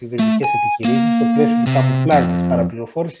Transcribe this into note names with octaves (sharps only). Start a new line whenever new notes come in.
A3
G#5
A#3
C3
F2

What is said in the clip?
υβριδικές επιχειρήσεις στο πλαίσιο του καμουφλάζ και της παραπληροφόρησης